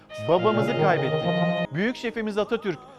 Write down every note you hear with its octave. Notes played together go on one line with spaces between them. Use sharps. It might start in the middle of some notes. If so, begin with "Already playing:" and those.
D#5
A#2 F5
A#2
C#3
D#5
D#3
C#3 D#5
D#3
F3
F3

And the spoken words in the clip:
babamızı kaybettik. Büyük şefimiz Atatürk